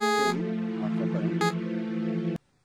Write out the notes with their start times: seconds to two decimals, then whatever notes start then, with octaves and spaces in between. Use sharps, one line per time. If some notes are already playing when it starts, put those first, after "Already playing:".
Already playing: A3 G#4
0.23 F3
0.62 E3
1.41 G#4